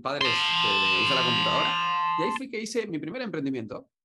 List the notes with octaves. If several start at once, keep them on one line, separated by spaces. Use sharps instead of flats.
A5 C6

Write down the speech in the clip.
padres eh, usar la computadora. Y ahí fui que hice mi primer emprendimiento,